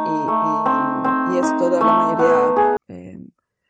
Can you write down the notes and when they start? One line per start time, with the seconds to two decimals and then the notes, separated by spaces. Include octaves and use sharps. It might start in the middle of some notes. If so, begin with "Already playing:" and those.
Already playing: A3 D#4
0.28 A3
0.66 C4
1.04 C4
1.43 D#4
1.81 A3
2.19 B3
2.56 G#4